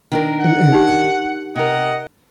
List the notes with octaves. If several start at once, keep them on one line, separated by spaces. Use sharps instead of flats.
D#3 D4 A#4
F#5
D#4 G4
C3 A#4 D#5 F#5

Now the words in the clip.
الآب.